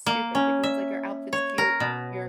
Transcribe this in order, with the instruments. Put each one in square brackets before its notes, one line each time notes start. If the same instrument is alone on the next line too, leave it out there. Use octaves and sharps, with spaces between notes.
[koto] A#3
C#4
E5
C#5
A#4
B2